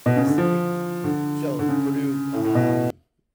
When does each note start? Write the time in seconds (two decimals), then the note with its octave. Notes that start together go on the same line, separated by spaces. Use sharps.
0.06 B2
0.16 C#3
0.27 D3
0.38 F3
1.04 D3
1.59 D3
1.69 C#3
2.34 A2
2.44 A2
2.55 B2